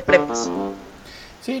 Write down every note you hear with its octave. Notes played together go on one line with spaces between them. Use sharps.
D3
A#2
F2
G2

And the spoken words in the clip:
premios. Sí,